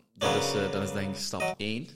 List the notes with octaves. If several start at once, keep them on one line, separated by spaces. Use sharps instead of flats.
C#3 F#3 A#3 B3 C#4 D4
F#3 D#5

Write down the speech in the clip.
Dat is, eh, dat is denk ik stap 1.